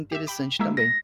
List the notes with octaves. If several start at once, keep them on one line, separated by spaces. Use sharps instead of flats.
G4 E5
G5 B5 D6
G#3 A#3 E4
A#6